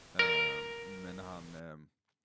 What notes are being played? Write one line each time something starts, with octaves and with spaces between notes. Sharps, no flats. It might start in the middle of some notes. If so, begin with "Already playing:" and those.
A#4